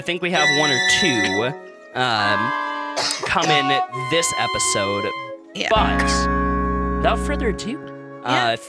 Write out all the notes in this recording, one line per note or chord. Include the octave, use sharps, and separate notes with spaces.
F#3 A6 B6
D4 B5 C6 D6 G6 G#6
F#4 F#5
F#4 C6
C#5
B1 C#3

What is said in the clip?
think we have one or two um, come in this episode. Yeah. But without further ado, Yeah. uh,